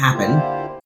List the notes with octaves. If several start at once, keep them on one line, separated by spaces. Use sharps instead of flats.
D3 A#3 E4 F4 G4 C5